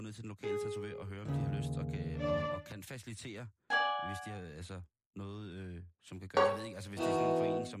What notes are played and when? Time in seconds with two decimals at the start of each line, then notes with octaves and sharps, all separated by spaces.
0.44 G#4
1.25 D#2 C#3
2.16 D4 D5
3.70 D5 F#5 G#5
6.37 C#5
6.97 B2 D#3 E3 F#4